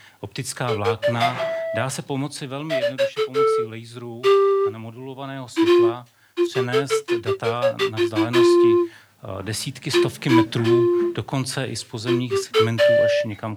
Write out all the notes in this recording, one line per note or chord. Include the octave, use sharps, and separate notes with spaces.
A4
A#4
D5
F5
E5
E5
D5
C#5
A4
A4
G4
E4
F4
F4
G4
A4
A4
F4
G4
A#4
C#5
G4
F4
E4
F4
F4
E4
F4
F4
G4
A4
D5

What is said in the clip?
optická vlákna. Dá se pomoci velmi jednoduše pomocí laserů a namodulovaného světla přenést data na vzdálenosti eh, desítky, stovky metrů, dokonce i z pozemních segmentů až někam